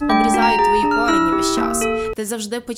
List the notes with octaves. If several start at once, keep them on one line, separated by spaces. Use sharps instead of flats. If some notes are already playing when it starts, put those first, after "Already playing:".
Already playing: D4
A3 G5
F#4
A#5
G#4 A#5
D4
F6
E4 E6
G4
A#3
A4